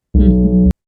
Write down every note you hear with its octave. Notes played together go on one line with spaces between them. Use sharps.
B1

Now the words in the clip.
Mm-hmm.